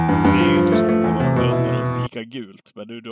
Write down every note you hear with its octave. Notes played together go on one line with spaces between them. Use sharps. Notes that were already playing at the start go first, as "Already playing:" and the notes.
Already playing: E2
G2
G2
F3
F3
A3
A3
E2
C3
B2
E4